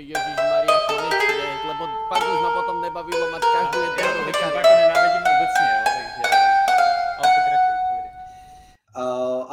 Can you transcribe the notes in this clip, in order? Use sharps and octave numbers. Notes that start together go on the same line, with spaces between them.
G5
E5
D#5
A4
A#4
G4
G#4
A4
A4
A#4
B4
A#4
B4
C#5
C5
D5
E5
F5
F#5
G5
G#5
F#5
G5
F#5
F5
F#5